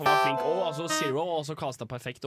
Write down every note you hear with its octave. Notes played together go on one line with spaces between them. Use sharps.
G4 C5 E5 A5
B3
D#4